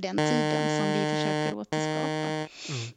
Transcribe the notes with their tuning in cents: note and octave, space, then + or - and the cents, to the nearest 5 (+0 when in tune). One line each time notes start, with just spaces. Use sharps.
D#3 -40
D#3 -10